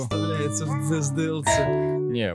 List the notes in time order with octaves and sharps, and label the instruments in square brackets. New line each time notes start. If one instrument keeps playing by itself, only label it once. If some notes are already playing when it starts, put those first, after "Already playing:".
[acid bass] G#2 [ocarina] D#4 [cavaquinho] D5
[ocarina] C#4
[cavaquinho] E4 A#5 [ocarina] D#5
[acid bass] D3 [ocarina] F#4